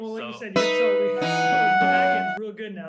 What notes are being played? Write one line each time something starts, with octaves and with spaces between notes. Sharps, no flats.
D#4 B4 E5
E3 D#4 F#5
F#2